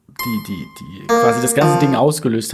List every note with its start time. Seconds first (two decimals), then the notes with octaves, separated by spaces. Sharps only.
0.19 C6
1.09 A#3
1.61 F3